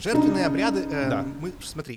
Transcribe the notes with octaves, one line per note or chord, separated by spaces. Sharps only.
C#3 D4 D#4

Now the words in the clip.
жертвенные обряды. э, Да. Мы, смотри,